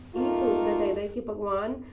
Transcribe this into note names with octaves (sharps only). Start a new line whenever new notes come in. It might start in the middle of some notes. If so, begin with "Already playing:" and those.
A3 A#3 D#4 F4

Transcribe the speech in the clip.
ਇਹ ਸੋਚਣਾ ਚਾਹੀਦਾ ਹੈ ਕਿ ਭਗਵਾਨ,